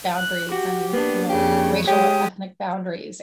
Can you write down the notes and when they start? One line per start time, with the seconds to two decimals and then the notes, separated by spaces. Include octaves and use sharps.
0.16 F#6
0.52 F#4 G4
0.93 A#3 B3 D4
1.29 F2 C#3 G4
1.87 G#3 G4 C#5 D#6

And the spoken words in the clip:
boundaries and you know racial or ethnic boundaries.